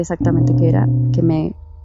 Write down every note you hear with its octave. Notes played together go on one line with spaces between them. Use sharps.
B2 C4 D4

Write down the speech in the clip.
exactamente qué era que me